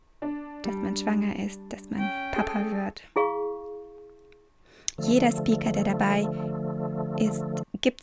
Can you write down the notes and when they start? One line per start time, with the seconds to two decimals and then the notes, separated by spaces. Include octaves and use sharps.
0.22 D4
0.65 G3
1.97 C#4 G5
2.36 G#4 A4
3.16 E4 G#4 F5 C#6
4.98 D3 F3 A3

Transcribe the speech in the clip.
dass man schwanger ist, dass man Papa wird jeder Speaker, der dabei ist, gibt